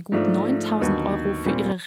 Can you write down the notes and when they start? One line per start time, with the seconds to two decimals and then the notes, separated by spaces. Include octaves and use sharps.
0.12 G#2 F3 A3 D4
0.78 D#2 D3 F#3 B3 D#4
1.45 A#2 G3 C4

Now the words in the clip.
gut 9000 Euro für ihre